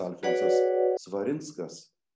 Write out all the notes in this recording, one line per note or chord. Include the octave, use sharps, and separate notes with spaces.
F#4 G#4 B4 C#5 D5 F#5